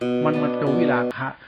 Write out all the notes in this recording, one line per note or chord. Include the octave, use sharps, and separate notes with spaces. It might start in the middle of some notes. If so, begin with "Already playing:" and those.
B2
B3 D4
B2